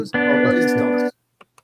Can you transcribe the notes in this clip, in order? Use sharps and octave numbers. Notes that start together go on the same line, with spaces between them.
B3 D4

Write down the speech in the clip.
Beatles o Rolling. Stones.